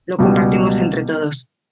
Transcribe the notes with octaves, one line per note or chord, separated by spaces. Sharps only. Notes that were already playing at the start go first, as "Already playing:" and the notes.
C#2 B2 G3